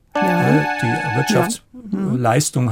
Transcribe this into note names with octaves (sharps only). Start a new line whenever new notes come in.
D4 F#5 G#5 A5